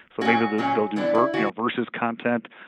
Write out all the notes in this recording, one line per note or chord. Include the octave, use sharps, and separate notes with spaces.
A#2 F#3 C#4 F#4
A#2 F#3 C#4
E3 B3 D4
E4
E3 F#4